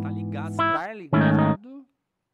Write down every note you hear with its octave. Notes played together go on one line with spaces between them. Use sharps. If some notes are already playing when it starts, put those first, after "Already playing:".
Already playing: G#2 E3 B3
E4
G#2 D#3 A3 C#4 E4
D#4
D#4